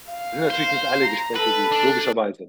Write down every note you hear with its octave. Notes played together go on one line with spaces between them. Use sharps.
F5
C5
A#5
A4 B4
D4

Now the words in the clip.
sind natürlich nicht alle Gespräche gut, logischerweise.